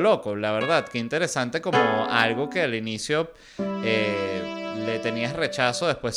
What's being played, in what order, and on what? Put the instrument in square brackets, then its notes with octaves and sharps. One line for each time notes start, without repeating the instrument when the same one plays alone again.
[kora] C#5
B3 C#4 G#4 A4
[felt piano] G3 [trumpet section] E4 [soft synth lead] D5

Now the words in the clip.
loco, la verdad. Qué interesante como algo que al inicio eh, le tenías rechazo, después